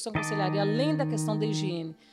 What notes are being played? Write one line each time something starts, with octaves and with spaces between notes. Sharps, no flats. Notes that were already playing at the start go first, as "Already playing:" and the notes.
D#3 D#5 A5 D6